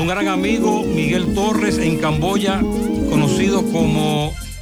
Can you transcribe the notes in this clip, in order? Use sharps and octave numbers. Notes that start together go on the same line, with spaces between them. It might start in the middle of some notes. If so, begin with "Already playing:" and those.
D#4
C#4
A#3
F#3
F#3
A#3
G#3
A#3
G#3
G#3
A#3
D#4
A#3
G#3
G#3
G#3
A#3
D#4
C#4
G#3
F#3
G#3
A#3
G#3
A#3
G#3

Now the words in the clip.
un gran amigo, Miguel Torres, en Camboya, conocido como